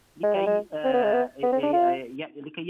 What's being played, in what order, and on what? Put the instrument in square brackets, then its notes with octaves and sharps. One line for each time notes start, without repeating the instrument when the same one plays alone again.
[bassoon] G#3
G3
G#3
C4
B3
G#3
B3
B3
C4
D4
F4